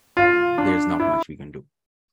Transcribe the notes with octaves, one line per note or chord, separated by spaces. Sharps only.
F4
D4
E4